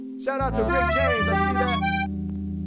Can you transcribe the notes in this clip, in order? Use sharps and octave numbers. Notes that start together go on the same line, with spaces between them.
A2
F4
E5
D5
G4
G4
C#6
G5